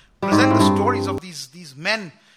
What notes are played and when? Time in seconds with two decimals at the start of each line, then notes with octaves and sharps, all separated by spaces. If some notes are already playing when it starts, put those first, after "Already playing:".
0.22 G3
0.32 G#2
0.41 C4
0.50 A2
0.60 G2